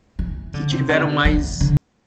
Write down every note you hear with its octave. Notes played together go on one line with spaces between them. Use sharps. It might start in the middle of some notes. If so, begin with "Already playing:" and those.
E3
D3
C3
D3
E3
D3